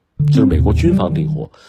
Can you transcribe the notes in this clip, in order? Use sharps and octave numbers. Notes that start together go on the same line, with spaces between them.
D3
C4
D#2 A2 C3
F#3 G3
D#3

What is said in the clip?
就是美国军方订货，